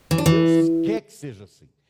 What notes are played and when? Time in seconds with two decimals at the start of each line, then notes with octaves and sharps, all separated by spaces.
0.11 E3
0.18 D4
0.26 E3